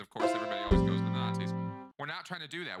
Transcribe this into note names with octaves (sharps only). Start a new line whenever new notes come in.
E4 F4 C5
A2 F3 G3 C4